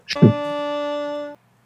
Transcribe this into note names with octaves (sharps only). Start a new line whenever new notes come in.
D4